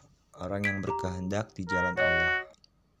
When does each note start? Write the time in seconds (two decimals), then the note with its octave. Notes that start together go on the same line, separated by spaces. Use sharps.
0.64 G#6 B6 D7
0.87 G4 A#5
1.69 A#4
1.97 F#4 C#5 D#5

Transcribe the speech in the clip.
orang yang berkehendak di jalan Allah.